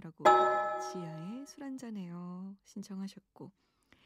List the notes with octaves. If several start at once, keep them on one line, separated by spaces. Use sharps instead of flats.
F#4 D#5 G#5 E6